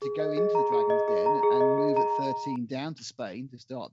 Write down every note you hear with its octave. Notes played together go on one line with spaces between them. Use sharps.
G#4
D#5
G#4
A#5
G#4
D#5
G#4
A#5
G#4
D#5
G#4
A#5